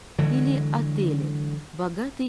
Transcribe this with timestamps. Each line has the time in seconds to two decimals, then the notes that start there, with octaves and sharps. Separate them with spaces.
0.18 D3 E3 F#3 G#3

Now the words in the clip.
или Отеле, богатой